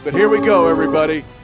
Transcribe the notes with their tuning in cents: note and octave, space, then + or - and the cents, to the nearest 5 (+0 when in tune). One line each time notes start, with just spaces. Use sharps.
A3 +10 C#4 +0 G#4 -25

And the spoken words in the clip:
But here we go, everybody.